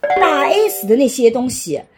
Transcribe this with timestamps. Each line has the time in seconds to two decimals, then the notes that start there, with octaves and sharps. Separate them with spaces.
0.04 D5
0.10 F#5
0.16 G4
0.23 B4